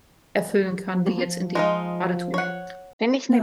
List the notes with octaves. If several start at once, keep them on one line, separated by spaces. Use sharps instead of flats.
F3
G#3 D#4 F4
C#5 F#5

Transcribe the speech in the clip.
erfüllen kann, wie mhm. jetzt in dem gerade tue. Finde ich eine ja.